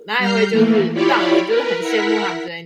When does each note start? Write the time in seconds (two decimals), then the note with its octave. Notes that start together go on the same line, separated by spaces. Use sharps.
0.18 G3 A#5 F6 G6 C7
0.50 E3 A3 A#3
0.94 E4 F4 G4 C#5 D5 B5
1.47 A#4 B4
1.80 E4 A#4 F#5 B6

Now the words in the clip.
那也会就是让人就是很羡慕他们之间。